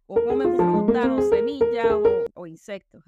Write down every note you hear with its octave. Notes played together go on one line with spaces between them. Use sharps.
A#4
G#4
F4
F3
G#3
A#3
C4
G#4
A#4
A#4
A#4
G#4
A#4